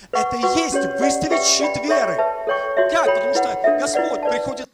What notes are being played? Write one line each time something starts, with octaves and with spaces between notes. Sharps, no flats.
B4 F#5 C#6
F#4 B4 F#5 C#6
C#4 G4 C#5
G4 D5 F#5
G4 B4 E5 G5 C#6
G4 D5 G5 B5
A4 C#5 E5 G5 C#6
B4 E5 A5
A4 C#5 G5 C#6
F#4 C#5 E5
A4 C#5 G5 B5
E4 B4 F#5
D4 A4 E5
E4 B4 D5 F#5
B4 D5 A5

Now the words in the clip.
Это и есть выставить щит веры. Как? Потому что Господь, приходит